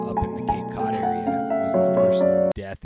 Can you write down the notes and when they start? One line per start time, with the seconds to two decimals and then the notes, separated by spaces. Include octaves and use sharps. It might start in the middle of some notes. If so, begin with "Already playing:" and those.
Already playing: B2 F#3 A3 G#5 C6
0.17 G#5
0.33 B2
0.49 G#5
0.79 A3 G5
1.03 F#5
1.27 C#3 F5
1.50 E5
1.74 F#3 C#5
1.97 C#5
2.21 F#2 D5